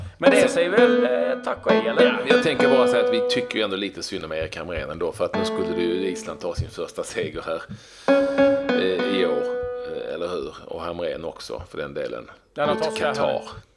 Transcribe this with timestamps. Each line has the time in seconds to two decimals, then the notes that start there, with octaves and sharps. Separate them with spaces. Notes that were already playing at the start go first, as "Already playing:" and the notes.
0.26 C#4
0.31 B3
0.77 B3
1.69 A3
1.99 B3
2.30 B3
2.60 B3
5.34 A3
8.08 C#4
8.38 C#4
8.69 B3
8.99 B3
12.65 A3